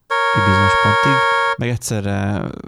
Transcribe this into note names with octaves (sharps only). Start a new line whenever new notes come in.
A#4 C#5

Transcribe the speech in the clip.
egy bizonyos pontig, meg egyszerre,